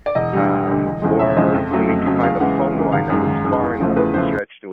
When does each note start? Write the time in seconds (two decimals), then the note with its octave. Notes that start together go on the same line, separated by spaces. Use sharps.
0.06 D5
0.15 E1 D#5
0.33 D2 D3 G3
0.50 E1
0.67 D2 D3 G3
0.85 E1
1.02 E2 C#3 F3 G#3
1.19 E1 E5
1.36 E2 C#3 F3 G#3 D#5
1.54 F2
1.71 C#3 F#3 A3
1.89 F2
2.06 C#3 F#3 A3
2.23 E2 F5
2.40 C#3 E3 G#3 F#5
2.58 E2
2.75 C#3 E3 G#3
2.92 G#1 F5
3.10 F#2 D#3 G#3
3.27 G#1
3.44 F#2 D#3 G#3
3.62 E2
3.79 C#3 F3 A3
3.96 E2 B4
4.14 C#3 F3 A3 C5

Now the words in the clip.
um, or can we find a phone line that was far enough to stretch to